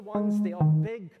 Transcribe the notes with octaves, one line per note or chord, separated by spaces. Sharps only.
G#3
D#3